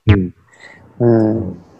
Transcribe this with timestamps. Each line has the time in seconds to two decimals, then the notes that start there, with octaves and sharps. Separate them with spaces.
0.09 F#2